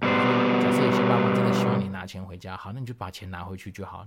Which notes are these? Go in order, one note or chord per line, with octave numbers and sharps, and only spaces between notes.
B2 G3 B3 C5